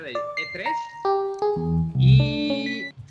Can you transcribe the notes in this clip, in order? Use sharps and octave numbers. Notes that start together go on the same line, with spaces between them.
D5
C7
A#5
G4
G#4
E2
C2
D4
C#4
B6